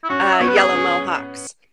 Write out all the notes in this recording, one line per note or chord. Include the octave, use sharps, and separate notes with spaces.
E4
C#4 F#4
E5
B3 C#5
B4
G#4
C#4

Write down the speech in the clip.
uh, yellow mohawks.